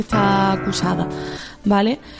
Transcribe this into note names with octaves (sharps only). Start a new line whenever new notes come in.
C2 C3 D#3 F#3 E6
D2 D3 F#3